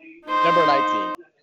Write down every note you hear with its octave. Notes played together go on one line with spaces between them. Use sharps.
D#4 C5